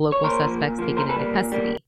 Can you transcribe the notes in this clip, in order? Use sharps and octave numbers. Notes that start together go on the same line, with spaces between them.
C#5
A#2 A#4 C5
F3 A#3
A#2
F3 A#3
A#2 A#4 C5
A4 B4
G3 A#3
A#2
G3 A#3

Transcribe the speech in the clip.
local suspects taken into custody.